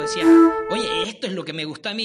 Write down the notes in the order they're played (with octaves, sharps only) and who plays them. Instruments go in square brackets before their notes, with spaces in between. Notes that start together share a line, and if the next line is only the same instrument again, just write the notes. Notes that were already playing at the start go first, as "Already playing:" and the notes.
Already playing: [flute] A4
[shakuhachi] E4